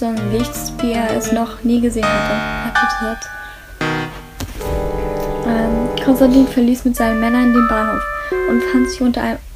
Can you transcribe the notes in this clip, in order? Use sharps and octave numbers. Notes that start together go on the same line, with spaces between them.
A#2
D4
D#2
E4
G#3
A4
A3
D2 D#5 D#6
G5 G#5 D6 F#6 G6 A6
B2 D#3
D3 D#3 G3 G#4 A4 B4
D5
D#6 E6
F#4 C5